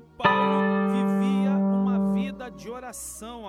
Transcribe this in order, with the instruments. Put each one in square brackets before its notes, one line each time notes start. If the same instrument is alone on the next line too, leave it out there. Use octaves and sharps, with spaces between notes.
[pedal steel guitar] G3 A4 D5 B5 D#6